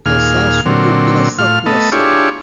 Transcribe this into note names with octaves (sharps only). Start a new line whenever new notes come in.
D#2 A#2 G#4 F5 F6
A#2 D3 F#3 C4
A2 F4 F5 F6
A3 B3 A4 D#5
D4 E4 F4 G4 G#4 C#5